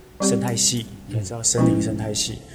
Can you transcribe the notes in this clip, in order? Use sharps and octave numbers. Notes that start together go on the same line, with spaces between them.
G3 C4 G4 C#5
F3 G#3 C#4 E4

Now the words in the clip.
生态系，你要知道森林生态系，